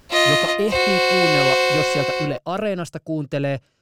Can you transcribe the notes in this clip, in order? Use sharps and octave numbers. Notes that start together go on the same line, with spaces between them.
F4 D#5
F#4 C5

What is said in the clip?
joka ehtii kuunnella, jos sieltä Yle Areenasta kuuntelee,